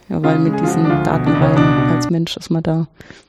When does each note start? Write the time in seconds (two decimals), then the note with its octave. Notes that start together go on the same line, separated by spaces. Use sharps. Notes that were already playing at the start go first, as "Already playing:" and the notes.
0.23 C#3 F4
0.45 G#3
0.53 G#4
0.64 F4
0.68 F3 F#4
0.85 D4
0.90 D2 F4
1.12 B2
1.26 D4
1.35 C#2
1.42 C#4
1.56 B2 D4
1.78 B2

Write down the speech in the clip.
ja, weil mit diesen Datenreihen als Mensch ist man da.